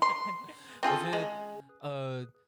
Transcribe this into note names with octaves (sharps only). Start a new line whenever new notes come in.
C6
C4 F4 G#4 A4
G#3